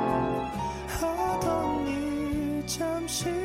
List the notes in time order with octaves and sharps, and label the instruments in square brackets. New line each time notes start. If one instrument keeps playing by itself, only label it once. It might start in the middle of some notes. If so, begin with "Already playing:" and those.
Already playing: [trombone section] D2 C3 F3 A3 [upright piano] G#5
[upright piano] A#5
A5
[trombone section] C#2 B2 F#3 [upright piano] A#5
[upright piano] A#5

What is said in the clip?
하던 일 잠시